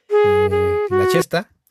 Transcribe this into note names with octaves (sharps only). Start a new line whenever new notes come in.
G#4
G#4
F#4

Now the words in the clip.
eh, la chesta,